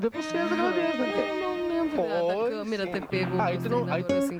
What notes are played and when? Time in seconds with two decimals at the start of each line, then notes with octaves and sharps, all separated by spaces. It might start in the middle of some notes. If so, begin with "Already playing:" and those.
0.13 D#4 D#5
3.12 C3 F3
4.09 C#4 C#5